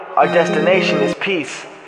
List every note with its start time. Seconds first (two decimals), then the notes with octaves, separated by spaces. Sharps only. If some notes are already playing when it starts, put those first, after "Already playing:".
0.23 F3 D#5 G5
0.49 G#3
0.73 F3 C5 D#5
0.98 D#4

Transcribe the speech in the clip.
Our destination is peace